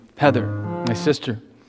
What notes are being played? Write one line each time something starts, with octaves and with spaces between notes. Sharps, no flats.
G#2
F3